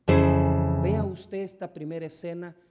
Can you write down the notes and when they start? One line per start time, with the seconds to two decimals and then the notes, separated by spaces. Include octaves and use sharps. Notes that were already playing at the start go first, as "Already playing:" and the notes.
0.08 F2 C#3 E3 E4 G#4 C5